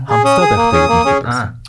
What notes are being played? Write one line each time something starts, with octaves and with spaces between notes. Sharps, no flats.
G#4
C#4 D#6
G#4
A#3
C#4 G#4
A#3
C#4 G#4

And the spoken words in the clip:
Хамтдаа байхтай гэд нэртэй дуу байсан.